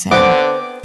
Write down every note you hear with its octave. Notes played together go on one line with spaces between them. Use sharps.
D3 B3 C4 C5 F#5 D6